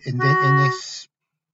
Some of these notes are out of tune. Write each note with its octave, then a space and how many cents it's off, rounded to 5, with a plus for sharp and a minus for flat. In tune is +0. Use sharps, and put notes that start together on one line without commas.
F#4 +15